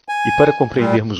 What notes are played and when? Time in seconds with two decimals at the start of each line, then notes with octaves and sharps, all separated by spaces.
0.09 G#5
0.76 A#2 G3